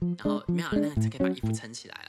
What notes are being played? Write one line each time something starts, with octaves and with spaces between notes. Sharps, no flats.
F3
G#3 D4
F3
G#3 D4
A2
F#3 C#4
A2